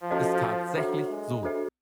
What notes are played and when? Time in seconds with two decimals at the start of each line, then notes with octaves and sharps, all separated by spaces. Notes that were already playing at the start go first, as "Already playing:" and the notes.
Already playing: F3
0.10 C#4 F#4 A4 C5 D#5
0.76 F#3 D4 F#4 A4 C5 E5
1.10 G#3
1.43 D4 F#4 A4 C5 E5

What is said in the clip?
Ist tatsächlich so.